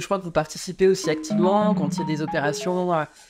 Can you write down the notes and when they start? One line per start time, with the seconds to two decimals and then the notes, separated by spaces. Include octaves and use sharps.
1.04 D#4
1.30 G#3
1.43 A5
1.61 F#3
1.73 E3
1.98 A#5
2.28 G#5
2.44 G#4
2.61 E5